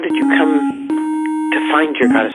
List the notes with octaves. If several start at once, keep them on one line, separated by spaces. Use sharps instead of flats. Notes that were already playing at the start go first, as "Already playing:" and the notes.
D#4
C#4
D#4
B3
C#4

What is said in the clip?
did you come to find your goddess